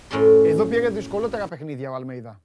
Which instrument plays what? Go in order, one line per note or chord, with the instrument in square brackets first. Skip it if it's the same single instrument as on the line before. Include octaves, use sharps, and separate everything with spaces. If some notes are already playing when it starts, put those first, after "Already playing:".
[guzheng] F#2 A2 C#4 D5 C6